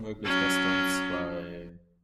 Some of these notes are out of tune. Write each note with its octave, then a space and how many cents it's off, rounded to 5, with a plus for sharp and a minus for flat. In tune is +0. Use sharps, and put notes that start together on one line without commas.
F#3 +0 C#4 +15